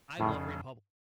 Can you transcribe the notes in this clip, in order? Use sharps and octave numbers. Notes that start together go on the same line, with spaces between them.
F1 F2 A2 C#3